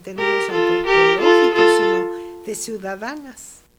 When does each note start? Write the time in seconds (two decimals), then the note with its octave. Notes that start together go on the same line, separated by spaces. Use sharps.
0.17 G4 A#4
0.52 F4 A4
0.86 G4 A#4
1.20 F4 A4
1.54 F4 A4